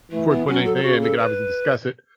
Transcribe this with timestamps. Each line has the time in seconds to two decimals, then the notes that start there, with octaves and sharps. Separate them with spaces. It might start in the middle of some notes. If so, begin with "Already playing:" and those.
0.11 E3 A3
0.30 B3
0.47 F#3 C#4
0.65 A4
0.77 A4
0.82 C#3 F#4
1.01 A4
1.18 B4